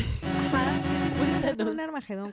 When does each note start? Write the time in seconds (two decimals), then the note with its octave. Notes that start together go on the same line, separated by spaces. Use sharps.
0.23 E2 C#3 F#3
0.53 E2 C#3 F#3
0.83 E2 C#3 F#3
1.14 E2 C#3 F#3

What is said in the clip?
Ajá, ¿qué se siente andar con un Armagedón?